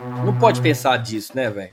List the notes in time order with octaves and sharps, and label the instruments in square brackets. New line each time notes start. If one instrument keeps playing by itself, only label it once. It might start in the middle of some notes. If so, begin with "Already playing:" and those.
Already playing: [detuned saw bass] B2